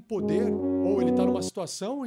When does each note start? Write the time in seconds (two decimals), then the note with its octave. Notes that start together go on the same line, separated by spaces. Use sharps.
0.19 F#2 F#3 G#3
0.60 C#4
0.98 B3